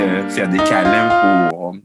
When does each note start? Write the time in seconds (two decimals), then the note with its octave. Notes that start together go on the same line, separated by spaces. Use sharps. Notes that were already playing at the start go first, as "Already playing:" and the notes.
Already playing: G3 A#3 D4
0.59 D#4
0.85 F4
1.10 F4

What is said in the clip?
euh, faire des câlins pour